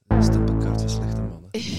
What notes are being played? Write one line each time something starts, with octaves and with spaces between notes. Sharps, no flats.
A1 A2